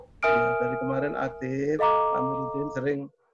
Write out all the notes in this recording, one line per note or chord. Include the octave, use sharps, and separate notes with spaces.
A#4 E5 G#5 D#6 F6 D7
A4 D#5 F5 A#5 D6